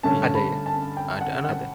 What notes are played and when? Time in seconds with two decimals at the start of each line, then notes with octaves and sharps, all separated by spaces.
0.03 G2 D3 A3 C#4 A5
0.35 B5
0.66 A5
0.97 G5
1.21 F#5
1.44 F#5